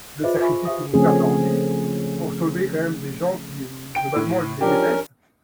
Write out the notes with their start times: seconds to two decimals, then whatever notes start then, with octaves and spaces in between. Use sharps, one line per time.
0.24 F4 G#4 B4 C5 D#5 E5
0.40 F4 A#4 E5 G#5 B5 C#6
0.65 G4 C5 E5 F5 D#6
0.94 C#3 F3 A3 C4 C#4 G#4
3.95 G5 D7
4.16 A2
4.61 F3 C#4 D4 G4 A#4